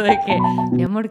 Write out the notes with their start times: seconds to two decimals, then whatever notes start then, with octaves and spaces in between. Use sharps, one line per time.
0.09 G5
0.30 B2 F#3 B3 A5
0.39 B5
0.44 A5
0.58 A5
0.71 B2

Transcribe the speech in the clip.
de que, mi amor,